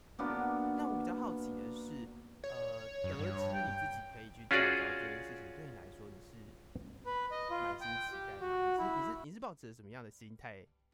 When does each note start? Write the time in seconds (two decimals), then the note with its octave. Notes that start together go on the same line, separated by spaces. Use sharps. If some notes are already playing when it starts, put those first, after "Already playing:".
0.19 A#3 B3 D4 F#4
2.44 C#5
3.04 F#2
3.19 G2
3.54 G5
4.51 C#4 F4 F#4 G#4 D5
7.05 B4
7.31 D#5
7.50 F4
7.81 G5
8.12 G4
8.41 F#4
8.78 E4